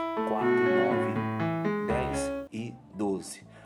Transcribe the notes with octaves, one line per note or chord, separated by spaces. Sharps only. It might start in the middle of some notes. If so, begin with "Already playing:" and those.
Already playing: E4
A3
B2 F#4
C#4
A2
A2
E3
G#3
C#2
C#4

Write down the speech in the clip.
4, 9, 10 e 12.